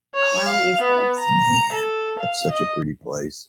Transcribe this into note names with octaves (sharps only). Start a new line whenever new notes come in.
C#5
F5
B3
A#5
A4
F5
D#5